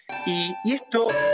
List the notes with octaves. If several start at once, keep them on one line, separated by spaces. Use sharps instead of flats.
G5 A5
D3 E4 C#5 D5